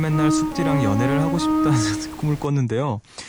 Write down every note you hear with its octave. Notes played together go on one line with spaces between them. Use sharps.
D#4
C#4
C#4
D#4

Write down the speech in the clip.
맨날 숲디랑 연애를 하고 싶다는 꿈을 꿨는데요.